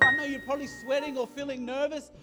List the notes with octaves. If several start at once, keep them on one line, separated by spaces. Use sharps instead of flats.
A#6